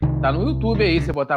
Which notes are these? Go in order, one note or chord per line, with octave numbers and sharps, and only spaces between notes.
C2 C3 D#3
D#3
D3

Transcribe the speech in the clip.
Tá no YouTube aí. Você botar